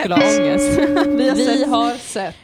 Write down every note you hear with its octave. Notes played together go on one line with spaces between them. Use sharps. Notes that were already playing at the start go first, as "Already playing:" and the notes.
D4 C#5